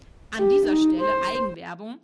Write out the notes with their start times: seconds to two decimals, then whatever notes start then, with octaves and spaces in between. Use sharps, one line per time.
0.38 G4
0.66 D#4
1.00 C5